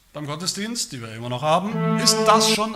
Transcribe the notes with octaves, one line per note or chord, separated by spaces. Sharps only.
E3 A3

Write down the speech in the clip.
beim Gottesdienst, die wir immer noch haben, ist das schon